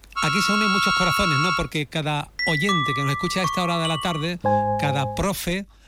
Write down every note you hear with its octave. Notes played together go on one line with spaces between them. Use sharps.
C#6 E6 F6
B6
D6
C#6
F#7
G#2 C5 G#5